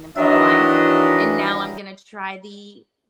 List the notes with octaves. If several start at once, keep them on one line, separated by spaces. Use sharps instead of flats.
D#3 E3 F#3 D4 E4 D#5